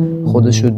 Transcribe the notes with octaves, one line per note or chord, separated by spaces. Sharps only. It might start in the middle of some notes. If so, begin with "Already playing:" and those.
Already playing: E3
A2